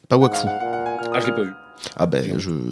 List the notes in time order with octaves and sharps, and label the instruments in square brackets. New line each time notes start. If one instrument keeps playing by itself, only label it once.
[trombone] G#2 [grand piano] F#5
[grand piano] F5
F#5
[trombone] A#2 [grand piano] F#5
[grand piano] F#5
G#5
[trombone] A#2 [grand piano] F6
[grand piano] D#6
F6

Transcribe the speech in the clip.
pas Wakfu. Ah, je l'ai pas vu. Ah ben je.